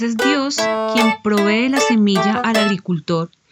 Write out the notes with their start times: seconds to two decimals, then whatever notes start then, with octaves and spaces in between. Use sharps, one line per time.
0.19 G4 B4
0.58 A3 E4
0.97 A4 D5 A5
1.37 E4
1.76 A4 D5 A5
2.15 A3 G4
2.35 B3
2.54 G3 E5 A5